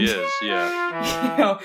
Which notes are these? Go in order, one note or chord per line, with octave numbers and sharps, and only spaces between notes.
C#5
F4
E3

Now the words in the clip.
certainly is, yeah. you know,